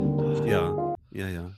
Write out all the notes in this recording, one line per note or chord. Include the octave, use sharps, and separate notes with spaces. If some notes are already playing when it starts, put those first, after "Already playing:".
Already playing: D#2 D3 G3 C4
A#4
G#4
F4